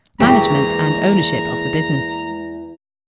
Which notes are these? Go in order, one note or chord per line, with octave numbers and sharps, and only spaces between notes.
E2 E3 G#3 A#3 G4 A#5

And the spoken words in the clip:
management, and ownership of the business.